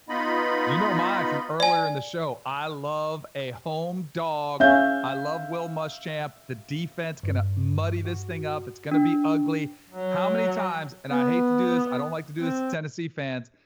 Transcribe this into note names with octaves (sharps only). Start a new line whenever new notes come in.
B3 D#4 F4 D#5 B5
D5 G#5
C#4 E5 F5 G6
G2
F#4
D4
F#3
B3
C4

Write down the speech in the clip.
You know mine from earlier in the show. I love a home dog. I love Will Muschamp. The defense gonna muddy this thing up. It's gonna be ugly. How many times? And I hate to do this. I don't like to do this to Tennessee fans.